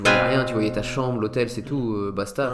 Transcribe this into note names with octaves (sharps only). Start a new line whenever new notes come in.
B2 C4 B4 F5 G#5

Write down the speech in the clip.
voyais rien, tu voyais ta chambre, l'hôtel, c'est tout, euh, basta.